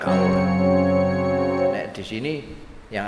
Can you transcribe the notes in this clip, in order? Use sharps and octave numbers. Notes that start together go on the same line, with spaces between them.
F#2 C#3 F#3 C4 C#5 C#7